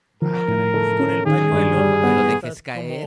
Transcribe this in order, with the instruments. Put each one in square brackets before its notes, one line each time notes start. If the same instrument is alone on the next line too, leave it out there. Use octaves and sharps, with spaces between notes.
[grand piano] F3 [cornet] A#4
[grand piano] A2
A3
C#4
[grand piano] D#3 [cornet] G#4
[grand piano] G2
G3
B3